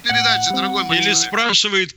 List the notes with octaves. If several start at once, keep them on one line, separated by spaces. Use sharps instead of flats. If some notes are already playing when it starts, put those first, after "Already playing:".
A2 F#5
G3 C4
E3